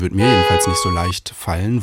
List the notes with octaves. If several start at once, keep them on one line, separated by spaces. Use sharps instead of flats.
G#4 B4
C#6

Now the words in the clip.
wird mir jedenfalls nicht so leicht fallen.